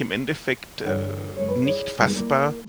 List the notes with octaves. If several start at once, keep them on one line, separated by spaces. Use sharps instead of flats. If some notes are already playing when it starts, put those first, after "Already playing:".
D2 G2 E3 D4 C#5 F#5
F#2 C#3 G#3 A3 C#5
B4
E4 G#4 A#4 C#5 D5
A#2 D#3 F3 G3 G#3 B3
A#3 E4 D5